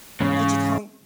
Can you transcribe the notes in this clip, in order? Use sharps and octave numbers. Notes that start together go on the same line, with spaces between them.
G#2 C#3 E3 G#3 B3